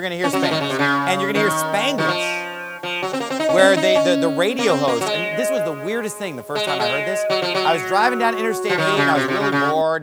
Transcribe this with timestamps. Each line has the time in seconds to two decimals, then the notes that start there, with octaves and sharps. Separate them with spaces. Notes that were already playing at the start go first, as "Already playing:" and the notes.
0.24 C#4
0.33 F#3
0.42 F3
0.51 D#3
0.61 C#3
0.70 C3
0.79 C#3
1.35 D#3
1.98 D#3
2.09 F3
2.83 F3
3.02 F#3
3.13 C4
3.20 A#3
3.30 C4
3.40 D#4
3.49 C#4
3.58 C4
3.77 D#4
3.95 C#4
4.59 A#3
4.69 C4
4.88 A#3
5.01 F#3
5.06 G#3
6.55 G#3
6.67 F#3
6.80 G#3
7.30 F#3
7.42 F3
7.55 F#3
8.69 F3
8.78 D#3
8.97 C#3
9.15 C3
9.28 C3
9.40 C#3
9.52 C#3